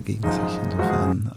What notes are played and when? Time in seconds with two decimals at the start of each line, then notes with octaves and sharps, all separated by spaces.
0.23 G#1 F#2 F3 G#3 D#4
0.79 G#1 F#2 F3 G#3 F#4
0.90 G#4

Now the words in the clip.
gegen sich. Insofern,